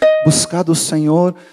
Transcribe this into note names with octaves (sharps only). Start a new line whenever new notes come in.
D#5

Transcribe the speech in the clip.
buscado o Senhor